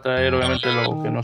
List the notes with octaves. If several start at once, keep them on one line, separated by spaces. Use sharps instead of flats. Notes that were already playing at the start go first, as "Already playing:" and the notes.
F2 G#5
F2 D5 G5 C#6 F6
A4 B4 F5 G#5 B5
D#3